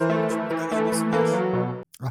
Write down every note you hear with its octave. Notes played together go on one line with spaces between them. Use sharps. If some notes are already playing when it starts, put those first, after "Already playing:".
Already playing: E3 A#4 C5
A3
E3
E3
A3
E3
A#3 A4 B4
F#3
B2